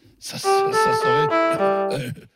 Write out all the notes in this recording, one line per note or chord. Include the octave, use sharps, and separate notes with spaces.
G4
A4
A4
E4
G3